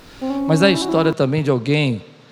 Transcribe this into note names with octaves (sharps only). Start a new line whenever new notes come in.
C4
C#4
E4
F#4
E4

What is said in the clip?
Mas é a história também de alguém